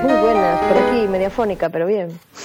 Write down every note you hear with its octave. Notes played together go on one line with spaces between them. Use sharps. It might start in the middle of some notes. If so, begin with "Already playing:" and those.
Already playing: F4 F5
D#4 D#5
G4 G5
G#3 G#4
B3 B4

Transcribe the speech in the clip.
Muy buenas, por aquí, mediafónica, pero bien.